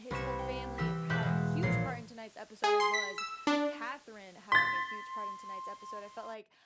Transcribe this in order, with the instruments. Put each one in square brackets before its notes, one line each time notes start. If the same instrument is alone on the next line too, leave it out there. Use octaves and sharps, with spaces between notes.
[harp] C2 B4 C#6 E7
G5
E3 G4 E6 B6
E1 E5 D6 F#6 G6 B6
B2 E3 G#3
A#1 A#2 C#5 C7
[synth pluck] G#4
C6
B6
E6
D4
[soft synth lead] C6 [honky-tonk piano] A6 B6